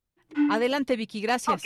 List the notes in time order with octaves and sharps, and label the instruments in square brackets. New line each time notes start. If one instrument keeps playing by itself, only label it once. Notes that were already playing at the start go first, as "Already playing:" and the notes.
[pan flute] D4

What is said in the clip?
Adelante, Vicky, gracias.